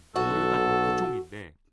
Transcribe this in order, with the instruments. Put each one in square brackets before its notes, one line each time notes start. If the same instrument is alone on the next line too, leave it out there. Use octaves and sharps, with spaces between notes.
[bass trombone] B1 [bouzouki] F#4 [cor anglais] A4